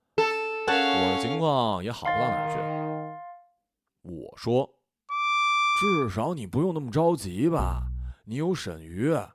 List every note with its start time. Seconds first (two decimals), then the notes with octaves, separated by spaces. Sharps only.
0.18 A4
0.68 C#4 C#5 F5 F#5 A5
2.05 D#3 F5 C6 A6
5.11 D6
7.59 B1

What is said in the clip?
我的情况也好不到哪儿去。我说：“至少你不用那么着急吧？你有沈瑜，